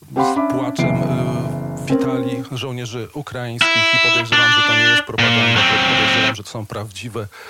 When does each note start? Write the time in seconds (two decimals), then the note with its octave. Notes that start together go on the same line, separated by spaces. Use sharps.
0.16 C4 G4 F5 F#5 B5 C6
0.36 C#4 D4 E5 B5 D6
0.79 F#1 E3 B3 C7 D7
1.90 C4 C#4 A#4
3.62 E4
4.33 D4 D5
5.19 A#2
5.56 F#3 C4